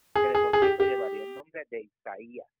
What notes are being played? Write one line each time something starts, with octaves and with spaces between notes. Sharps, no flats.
G#4
G#4
G#4
G4
G4